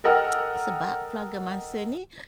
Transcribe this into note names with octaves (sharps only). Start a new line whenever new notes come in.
A4 A#4 D#5 F#5 G5 F6